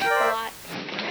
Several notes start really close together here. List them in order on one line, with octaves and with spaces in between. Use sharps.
G5 A#4 D5 C5 E5